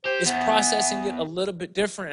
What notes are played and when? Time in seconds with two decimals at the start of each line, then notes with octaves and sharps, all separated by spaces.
0.06 G4 C5
0.26 E2 B3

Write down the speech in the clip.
is processing it a little bit different.